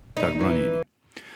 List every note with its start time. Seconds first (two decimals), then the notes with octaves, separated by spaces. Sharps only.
0.17 D#4
0.40 E3